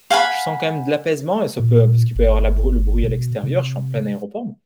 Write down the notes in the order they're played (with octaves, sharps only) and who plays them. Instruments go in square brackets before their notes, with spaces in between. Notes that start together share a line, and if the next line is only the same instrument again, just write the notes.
[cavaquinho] F5 F#5 G#5 B5
[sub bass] A#2
G1
B2
C3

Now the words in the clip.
je sens quand même de l'apaisement, et ça peut, parce qu'il peut y avoir le bruit à l'extérieur, je suis en plein aéroport, moi